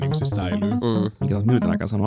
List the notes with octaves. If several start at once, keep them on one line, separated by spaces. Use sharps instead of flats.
C#3
D#3
C#3
G#2
F#2
G#3
G#3
B3
F#3
C#3
G#2
B3
G#3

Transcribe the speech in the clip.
niin siis säilyy. mm. minkä sä oot minuutin aikana saanut